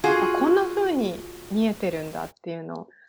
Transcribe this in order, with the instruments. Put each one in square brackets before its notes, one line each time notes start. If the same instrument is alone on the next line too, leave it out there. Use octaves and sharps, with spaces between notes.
[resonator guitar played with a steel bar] F4 F#4 G#4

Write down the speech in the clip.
あ、こんな風に見えてるんだっていうのを、